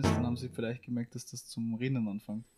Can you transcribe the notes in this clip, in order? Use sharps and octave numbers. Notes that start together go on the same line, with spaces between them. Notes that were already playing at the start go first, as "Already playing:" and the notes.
F#2 B2 D#3 E3 A3